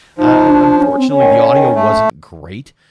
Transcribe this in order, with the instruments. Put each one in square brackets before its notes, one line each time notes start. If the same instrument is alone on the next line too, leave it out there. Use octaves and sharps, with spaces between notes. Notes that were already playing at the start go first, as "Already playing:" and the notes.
[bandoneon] F3 [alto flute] D#4
[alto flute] D4
C#4
C4
C#4
[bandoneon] D#3
D3
D#3
A3